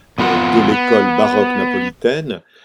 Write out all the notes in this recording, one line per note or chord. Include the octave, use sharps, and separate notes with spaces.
F2 B3 F4 F#5
B3